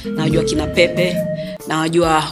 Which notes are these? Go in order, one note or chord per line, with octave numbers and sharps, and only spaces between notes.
G#3 B3 A#4
A4
D#2 A#2 C4 D#5
A#3 D4
D#3 F3 G#3
F#3